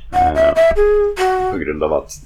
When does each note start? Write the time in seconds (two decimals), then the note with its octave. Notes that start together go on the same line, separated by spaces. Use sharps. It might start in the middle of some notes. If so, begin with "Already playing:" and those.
0.14 F#5
0.35 E5
0.55 E5
0.76 G#4
1.18 F#4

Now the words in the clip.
Eh, på grund av att